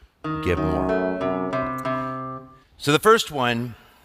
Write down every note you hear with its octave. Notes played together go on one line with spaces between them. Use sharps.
D#3
F#2 D#3
A3
F#2 C3
C3
C3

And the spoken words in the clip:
give more. So the first one